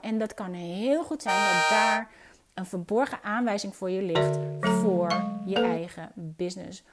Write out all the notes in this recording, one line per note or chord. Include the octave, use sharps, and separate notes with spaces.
A#4 D#5 G5
D3 F#4 A#4 D5 E5
F#3 A3 A4 A#5
G#3 F5 C#6
A#3 A4 B4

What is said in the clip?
En dat kan heel goed zijn dat daar een verborgen aanwijzing voor je ligt voor je eigen business.